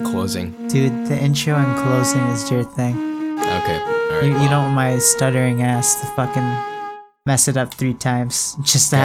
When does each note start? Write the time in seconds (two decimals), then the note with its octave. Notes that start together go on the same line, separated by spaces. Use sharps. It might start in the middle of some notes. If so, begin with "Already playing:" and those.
Already playing: A#3
0.57 A#3
1.52 C#4
2.92 D#4
3.39 G#4
3.87 A#4
4.33 G#4
4.81 A#4
5.74 G#4
6.21 G#4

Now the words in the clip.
closing? Dude, the intro and closing is your thing. Okay, all right. you, you don't want my stuttering ass to fucking mess it up three times just to Okay.